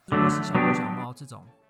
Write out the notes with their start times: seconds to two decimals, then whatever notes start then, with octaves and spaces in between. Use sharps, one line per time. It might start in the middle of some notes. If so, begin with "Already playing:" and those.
0.12 D3 F#3 A3
0.55 F#3 B3 D4 G4